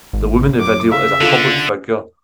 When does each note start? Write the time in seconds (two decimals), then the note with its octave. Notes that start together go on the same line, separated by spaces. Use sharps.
0.13 G#1
0.60 F#2 D6
0.92 C#3 E5 F5
1.21 D3 D4 F4 A4